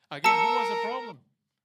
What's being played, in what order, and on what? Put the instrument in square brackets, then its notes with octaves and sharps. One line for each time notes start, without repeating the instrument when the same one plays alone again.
[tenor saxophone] A#4 [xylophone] A5 E6 C#7